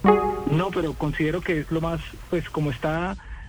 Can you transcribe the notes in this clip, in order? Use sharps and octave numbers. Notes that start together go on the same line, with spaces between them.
G3 F#4 G#4